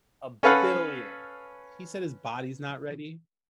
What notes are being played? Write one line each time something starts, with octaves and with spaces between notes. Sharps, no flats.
C#4 A4 B4 F5 F#5 B5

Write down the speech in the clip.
a billion. he said his body's not ready.